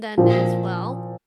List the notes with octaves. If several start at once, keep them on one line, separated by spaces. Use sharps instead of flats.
A#2 F3 C4